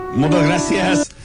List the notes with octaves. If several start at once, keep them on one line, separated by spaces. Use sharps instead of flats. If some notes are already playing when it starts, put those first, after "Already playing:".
Already playing: F#4
D4
E4
D4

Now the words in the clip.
Moltes gràcies,